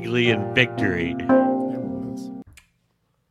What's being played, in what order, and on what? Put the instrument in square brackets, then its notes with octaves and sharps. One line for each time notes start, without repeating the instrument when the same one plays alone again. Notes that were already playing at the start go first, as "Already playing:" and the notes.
Already playing: [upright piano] F3 A#3 G4
A#2 A#3 G4 D5
C3 A#3 F4
[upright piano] A#3 D4 G4 C5 [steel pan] C4
[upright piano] C3 G3 A#3 G4